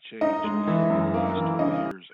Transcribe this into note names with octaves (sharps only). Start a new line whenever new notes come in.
D#4 D#5
G#3
E3 E5
F#2
A#3
E3
C#3 D#5